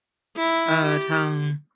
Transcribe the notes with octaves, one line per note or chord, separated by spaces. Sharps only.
E4
G4